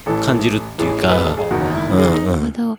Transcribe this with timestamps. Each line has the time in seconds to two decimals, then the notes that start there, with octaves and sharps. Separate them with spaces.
0.06 A1 A2 E3 A4
0.78 A1 A2 E3 G#4
1.10 B4
1.24 A4
1.38 G#4
1.51 F#1 E2 D#3 F#4
1.75 E4
1.98 G#4
2.14 D#4